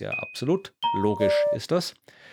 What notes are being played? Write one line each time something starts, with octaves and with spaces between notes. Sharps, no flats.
D#7
A#5 G7
D5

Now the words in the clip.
Ja, absolut logisch ist das.